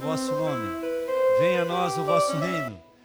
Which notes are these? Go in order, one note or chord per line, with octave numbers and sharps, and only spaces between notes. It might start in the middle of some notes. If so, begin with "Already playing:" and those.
C4
C5
E4
B4
C5
B4
G4
D5
C#4
E5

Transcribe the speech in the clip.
vosso nome. Venha a nós o vosso reino.